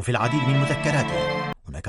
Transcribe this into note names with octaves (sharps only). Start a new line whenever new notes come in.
D3 F3 A3 E4 E5
E4 E5
C5 C6